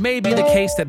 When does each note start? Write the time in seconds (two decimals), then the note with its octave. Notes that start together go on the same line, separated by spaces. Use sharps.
0.24 G3
0.31 A#3
0.37 D4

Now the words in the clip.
may be the case that